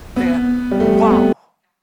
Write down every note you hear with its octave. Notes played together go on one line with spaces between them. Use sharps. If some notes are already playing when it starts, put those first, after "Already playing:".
B3
G3
A3
B3